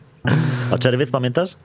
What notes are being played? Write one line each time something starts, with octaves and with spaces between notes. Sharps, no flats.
B2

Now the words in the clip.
A czerwiec pamiętasz?